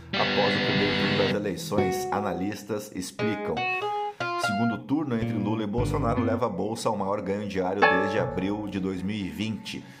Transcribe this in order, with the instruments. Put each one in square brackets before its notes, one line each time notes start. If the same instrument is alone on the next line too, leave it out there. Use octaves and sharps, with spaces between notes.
[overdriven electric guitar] G3 B3
[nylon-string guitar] F#4
[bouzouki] G#3
F#4
G#4
F4
F5
[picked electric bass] A#2
G#1 D3
G2 B3 C4
[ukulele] A4 C#5 D5 G#5